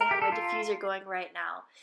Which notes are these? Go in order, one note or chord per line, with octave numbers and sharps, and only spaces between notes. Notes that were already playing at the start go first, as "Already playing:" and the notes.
A#4
G4
A4
F4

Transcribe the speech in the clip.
I have my diffuser going right now.